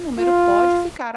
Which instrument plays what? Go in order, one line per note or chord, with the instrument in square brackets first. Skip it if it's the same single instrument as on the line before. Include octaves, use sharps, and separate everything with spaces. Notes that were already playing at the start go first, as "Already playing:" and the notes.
[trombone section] F4